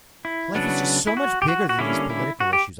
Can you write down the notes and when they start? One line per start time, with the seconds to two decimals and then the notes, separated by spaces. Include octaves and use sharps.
0.25 E4
0.55 C#3 F#3 B3 D4
1.07 E4
1.17 F#4
1.42 G4
1.48 F#4
1.69 F#4
1.79 D3 G3 A#3 C#4 E4
2.10 E4
2.40 F#4
2.53 G4